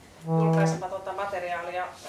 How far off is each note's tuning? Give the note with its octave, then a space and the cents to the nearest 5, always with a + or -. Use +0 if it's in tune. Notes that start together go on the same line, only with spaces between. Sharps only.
E3 -25